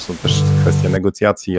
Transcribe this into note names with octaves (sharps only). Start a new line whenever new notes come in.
G2 D3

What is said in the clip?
są też kwestie negocjacji,